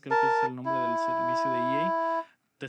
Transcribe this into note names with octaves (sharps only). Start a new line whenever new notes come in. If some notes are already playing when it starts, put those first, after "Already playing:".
A#4 A5
E4